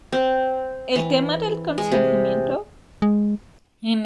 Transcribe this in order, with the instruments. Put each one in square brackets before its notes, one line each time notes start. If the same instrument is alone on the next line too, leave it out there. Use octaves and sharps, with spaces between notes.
[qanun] C4
E3
G#3
C3
[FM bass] G#3